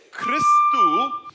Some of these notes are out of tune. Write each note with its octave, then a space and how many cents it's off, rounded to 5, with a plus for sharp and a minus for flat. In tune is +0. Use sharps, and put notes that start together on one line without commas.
D6 +20